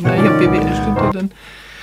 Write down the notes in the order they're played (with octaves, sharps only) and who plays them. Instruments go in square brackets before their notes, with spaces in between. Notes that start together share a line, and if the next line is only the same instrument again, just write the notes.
[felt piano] B2 G3 [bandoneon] F3 C#5 F#5
[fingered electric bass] C3 [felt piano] D#3 F3 F#4 [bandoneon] C#4 D5
[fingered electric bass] C2 A#2 G#3 [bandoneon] B3
[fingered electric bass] G1 F2 B2 [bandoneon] D#3 E3 [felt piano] C5 A#5 C6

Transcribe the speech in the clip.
Ich habe BWL studiert und